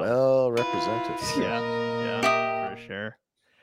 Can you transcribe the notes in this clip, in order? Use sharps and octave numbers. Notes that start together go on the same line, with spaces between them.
E4 F4 B4
A#2 A#4 D#5
G4 E5 D#6